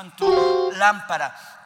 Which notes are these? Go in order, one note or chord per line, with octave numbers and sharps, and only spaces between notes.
F#4 G4 C5 F5